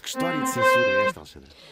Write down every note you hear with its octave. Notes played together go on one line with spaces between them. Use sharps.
C4
C5